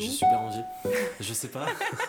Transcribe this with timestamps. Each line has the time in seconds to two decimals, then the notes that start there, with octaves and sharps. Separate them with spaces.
0.22 F#5
0.85 B4